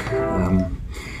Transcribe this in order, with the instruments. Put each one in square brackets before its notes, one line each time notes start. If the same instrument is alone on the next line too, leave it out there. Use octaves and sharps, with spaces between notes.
[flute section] E4 G4 B4 E5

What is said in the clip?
Ähm,